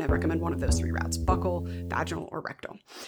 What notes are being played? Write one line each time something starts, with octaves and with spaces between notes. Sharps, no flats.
F2
E2
F2